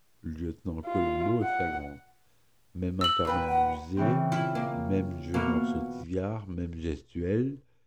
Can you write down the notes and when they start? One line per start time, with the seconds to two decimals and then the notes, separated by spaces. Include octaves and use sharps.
0.86 F4
1.43 F#5
3.01 E6 F#7
3.25 A#2 B4 G5
3.48 F#5
3.97 C#3 E3 C4
4.32 E4 F4
4.55 A#3
5.34 B2 A#3 B3 F5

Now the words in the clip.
lieutenant Colombo est flagrante. Même imperméable usé, même vieux morceau de cigare, même gestuelle,